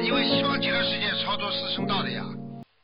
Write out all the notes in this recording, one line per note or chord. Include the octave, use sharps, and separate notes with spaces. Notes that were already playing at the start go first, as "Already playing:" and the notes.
Already playing: F3 A3 A#3 F4 A4 A#4
C#4 C#5
A#2 F3 A3 C#4 C#5
C#3 G3 A#3